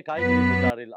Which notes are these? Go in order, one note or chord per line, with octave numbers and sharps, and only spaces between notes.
F#2 F#3 B3 B4